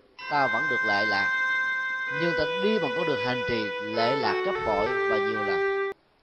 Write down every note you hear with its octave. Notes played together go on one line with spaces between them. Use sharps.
C5
B4
A4
F#4
A4
G4
G4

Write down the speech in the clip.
ta vẫn được lệ lạc. Nhưng ta đi bằng con đường hành trì lệ lạc gấp bội và nhiều lần.